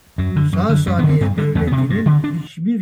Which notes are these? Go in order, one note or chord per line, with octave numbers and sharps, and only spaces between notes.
F#2 F#3
D3
F#2
D3
F#2 G3
B3
D3
C4
G2 C4
D3 G3
E2 A3
B3
C3
C4
G2
D3
D4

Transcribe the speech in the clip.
Sasaniye devletinin hiçbir